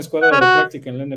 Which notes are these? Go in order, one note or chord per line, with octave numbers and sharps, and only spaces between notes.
F#5
C#4
F#4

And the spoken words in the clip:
escuadra de práctica en la